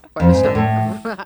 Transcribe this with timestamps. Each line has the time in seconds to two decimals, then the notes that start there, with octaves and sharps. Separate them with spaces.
0.20 F2
0.31 G#2
0.43 D3
0.55 A2